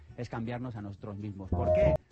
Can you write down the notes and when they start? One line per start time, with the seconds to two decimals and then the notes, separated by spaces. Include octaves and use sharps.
1.52 F2
1.65 D#5
1.82 C#2 D3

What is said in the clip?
es cambiarnos a nosotros mismos. ¿Por qué?